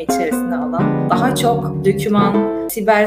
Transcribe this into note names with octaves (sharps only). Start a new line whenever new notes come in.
C4 G#4 F5
B3 C5
D3 F3 G3 G#3 B3 D4
D#2 D3 F#3 A#3 C#4
C#2 F3 F#3 B3 A4
E4 A4 C5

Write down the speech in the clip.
içerisine alan, daha çok döküman, siber